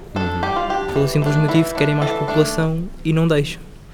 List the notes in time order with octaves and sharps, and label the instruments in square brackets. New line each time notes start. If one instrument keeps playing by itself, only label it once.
[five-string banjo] D4 A4
G3 G4
F4
D4 G4
E3
A3 D4
E3 E4
A3 D4
E3 A4
A3 D4